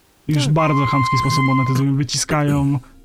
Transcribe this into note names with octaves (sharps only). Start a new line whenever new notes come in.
C6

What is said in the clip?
już Tak. bardzo chamski sposób monetyzują, wyciskają